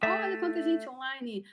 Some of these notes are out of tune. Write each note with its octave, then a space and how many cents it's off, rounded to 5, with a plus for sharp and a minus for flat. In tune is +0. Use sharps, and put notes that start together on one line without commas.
A3 +0 E5 +0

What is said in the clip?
Olha quanta gente online.